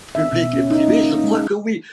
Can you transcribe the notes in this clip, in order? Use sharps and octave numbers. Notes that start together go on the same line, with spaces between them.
E5
B2
C#4
D#4
A#3
G#3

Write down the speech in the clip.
publiques et privées Je crois que oui.